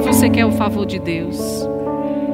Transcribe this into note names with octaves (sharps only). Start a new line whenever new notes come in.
G2 A3 C4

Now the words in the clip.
você quer o favor de Deus.